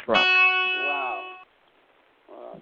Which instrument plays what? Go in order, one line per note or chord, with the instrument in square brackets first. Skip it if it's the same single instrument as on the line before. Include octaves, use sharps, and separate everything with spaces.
[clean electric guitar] F#4